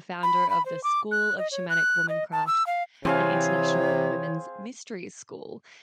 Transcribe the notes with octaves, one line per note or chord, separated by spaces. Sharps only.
B5
B5
C5
D6
F#6
D#5
C#5
F#6
D#5
A5
E6
F5
C3 E3 C4 G#4 C#5 F5